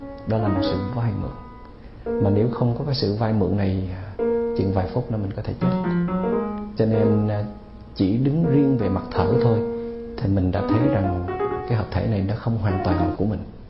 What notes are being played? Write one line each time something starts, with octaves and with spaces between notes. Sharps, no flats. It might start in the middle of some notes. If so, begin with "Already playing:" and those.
Already playing: C#4
F4
D#4
C#4
B3
A#3
A#3
F#3
F3
F#3
A#3
G#3
A#3
G#3
A#3
B3
A#3
B3
A#3
B3
D#4
C#4
F4
F#4
G#4
F#4
F#4
F4
D#4
F4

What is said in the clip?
đó là một sự vay mượn mà nếu không có cái sự vay mượn này à, chừng vài phút nữa mình có thể chết. Cho nên à, chỉ đứng riêng về mặt thở thôi thì mình đã thấy rằng cái hợp thể này nó không hoàn toàn là của mình.